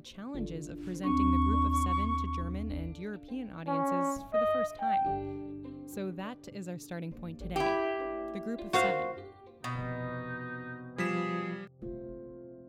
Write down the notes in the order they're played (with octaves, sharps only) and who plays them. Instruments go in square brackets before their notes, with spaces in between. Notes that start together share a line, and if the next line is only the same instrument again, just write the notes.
[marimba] D#2 C4 D4 [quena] C#6
[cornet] C#4
D#5
G5
[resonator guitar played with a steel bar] E4 G4
[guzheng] F#4 C5 F5
[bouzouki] B2 [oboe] D#4
[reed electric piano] F3 [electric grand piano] G3 B6 E7 [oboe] G#4